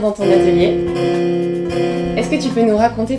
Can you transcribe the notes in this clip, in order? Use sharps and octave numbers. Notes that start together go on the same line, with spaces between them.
C#3 F3 B3 F4
C#3 F3 B3 F4
C#3 F3 B3 F4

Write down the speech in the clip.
dans ton atelier. Est-ce que tu peux nous raconter